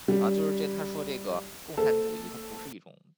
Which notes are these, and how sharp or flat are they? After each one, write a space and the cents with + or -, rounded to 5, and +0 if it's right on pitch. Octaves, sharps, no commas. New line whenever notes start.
G3 +0 C#4 +20 F#4 +0
A#3 -45 A4 +0 C5 +0